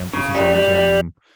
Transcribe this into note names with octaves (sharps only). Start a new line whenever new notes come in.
C#3
G3
G3
G3